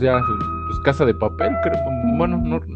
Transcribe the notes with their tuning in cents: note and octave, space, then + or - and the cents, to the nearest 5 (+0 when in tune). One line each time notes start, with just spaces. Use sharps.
D#6 +20
E5 +25
A#3 +20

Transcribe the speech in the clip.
ya, pues Casa de Papel, creo, bueno, no,